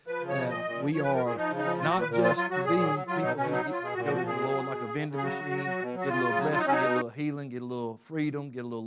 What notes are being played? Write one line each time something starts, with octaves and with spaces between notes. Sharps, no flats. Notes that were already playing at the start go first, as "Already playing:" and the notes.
F3 B4
C#3
C#5
F3
A#2 D#5
A#2
F3
F3 C#5
B4
F3
A#4
A#2 G#4
F3 D#4
C#3
D#4
F3
A#2 F4
F#4
A#2
B4
A#2 A#4
F#3 F4
F#3 F4
F#3 F#4
A#2 G#4
F#3
F#3
F#3 F4
B2 D#4
B2 C#4
F#3 D#4
F#3
F4
B2 G#4
A#2 F#4
F#4
F3
F#4
A#2 G#4
B2
F#3
B2
C#3
C#3
C#3
G#4
F#3 F#4
F#3
F#3
F#3
B2
F#3
F#4
C#3 F4
C#3
F#3
F#3 F4
D#4
F#3 C#4
D#4
B2